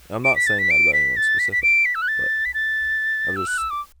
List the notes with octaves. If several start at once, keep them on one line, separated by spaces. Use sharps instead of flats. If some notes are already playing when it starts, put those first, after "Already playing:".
D7
B6
A6
B6
D7
B6
A6
B6
B6
D7
B6
E6
F#6
A6
B6
A6
E6
F#6
E6
D6